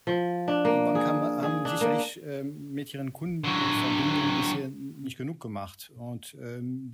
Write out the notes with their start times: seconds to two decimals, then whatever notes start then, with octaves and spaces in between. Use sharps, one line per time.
0.07 F3
0.48 D4
0.65 A#3
0.95 G#4
1.43 G#4
1.65 D4
1.81 A#3
3.44 D3 F#3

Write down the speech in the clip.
Die Bank haben, haben sicherlich äh, mit ihren Kundenverbindungen bisher nicht genug gemacht und ähm,